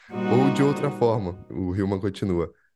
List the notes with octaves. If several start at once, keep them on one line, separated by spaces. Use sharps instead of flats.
A#2 G3 C4 D#4 F#4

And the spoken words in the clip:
Ou de outra forma, o Hillman continua: